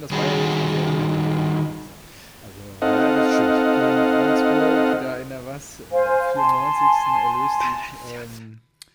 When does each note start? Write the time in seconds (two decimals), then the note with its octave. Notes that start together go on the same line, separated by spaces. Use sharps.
0.11 D#3 G3 C#4 F#4 G#4
2.82 C4 D#4 A4 D#5 F5 F#5
5.92 C5 F5 G#5
6.36 G#5 A5 C6